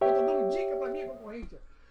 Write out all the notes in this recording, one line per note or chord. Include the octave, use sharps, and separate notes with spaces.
G4 C#5 E5 G5